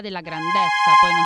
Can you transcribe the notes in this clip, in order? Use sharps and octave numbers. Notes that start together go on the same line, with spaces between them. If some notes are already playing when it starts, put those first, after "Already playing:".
G#5 C6